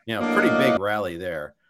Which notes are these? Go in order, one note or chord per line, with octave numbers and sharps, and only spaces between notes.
A2 F#3 A#3 D4 D#5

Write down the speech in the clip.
You know, pretty big rally there.